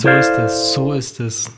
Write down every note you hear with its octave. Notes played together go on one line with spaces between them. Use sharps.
E4 A4 C5 D5 F5